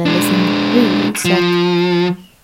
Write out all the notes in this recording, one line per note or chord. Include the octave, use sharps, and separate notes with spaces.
G#3 D4
F3